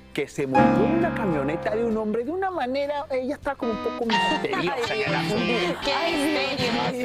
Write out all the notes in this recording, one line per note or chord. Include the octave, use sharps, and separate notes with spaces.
C#2 A#3 C4 D#4 G#5
B3 D#4
F3 G3 A4 A#5
G4
D3 E3
F3
B3 G4 A4
E3 C4 G4 A#4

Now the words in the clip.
que se montó en una camioneta de un hombre de una manera, ella está como un poco misteriosa en el asunto. Qué Ay, misterio. Dios Así